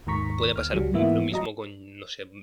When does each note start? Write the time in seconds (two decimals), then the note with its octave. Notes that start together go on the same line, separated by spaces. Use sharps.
0.07 D#2 G#2 D#3 A#5 C#6 B6
0.56 D#2 F6
0.71 C#2 F#3 G3
0.94 G#2 E3 A#3 B3 E4 E5
1.32 F#3 D#5 A#5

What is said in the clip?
Puede pasar lo mismo con, no sé,